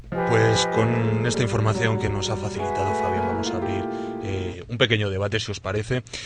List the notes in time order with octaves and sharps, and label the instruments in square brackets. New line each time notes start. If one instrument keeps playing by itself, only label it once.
[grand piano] F3 [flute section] G4 B4 D#5 G#5
[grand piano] F3
A3
A#3
A3
G#3
G3
F#3
F#3
G3
[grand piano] G#3 [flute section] F#4 B4 E5 G#5
[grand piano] A3
A#3
E4
F4
G4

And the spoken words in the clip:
Pues con esta información que nos ha facilitado Fabián vamos a abrir eh, un pequeño debate, si os parece.